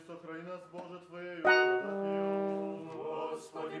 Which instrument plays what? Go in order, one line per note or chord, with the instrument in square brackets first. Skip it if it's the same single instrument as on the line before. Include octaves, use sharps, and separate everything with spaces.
[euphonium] F#4 [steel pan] D#5 F#5 A#5
[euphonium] G3